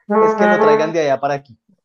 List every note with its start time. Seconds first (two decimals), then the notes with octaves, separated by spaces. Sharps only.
0.09 G#3
0.15 A3
0.37 G#3
0.58 A3